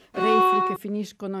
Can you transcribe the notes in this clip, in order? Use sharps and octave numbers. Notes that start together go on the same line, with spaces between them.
F#4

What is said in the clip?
reflui che finiscono